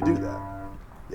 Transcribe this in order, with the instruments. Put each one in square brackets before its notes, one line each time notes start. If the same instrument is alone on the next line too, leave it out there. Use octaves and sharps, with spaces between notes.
[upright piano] G2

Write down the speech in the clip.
do that. You